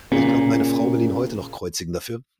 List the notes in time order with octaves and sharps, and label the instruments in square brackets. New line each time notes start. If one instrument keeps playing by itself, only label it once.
[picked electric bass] A#2 [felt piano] C#3